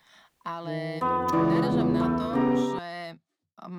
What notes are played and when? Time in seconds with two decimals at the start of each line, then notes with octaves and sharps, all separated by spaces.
0.66 D#3
1.01 F2 B3
1.32 C#2 E3 D5 C#6
1.70 E2
2.00 A3 B4 E5
2.33 C#3 B3 G4 A#5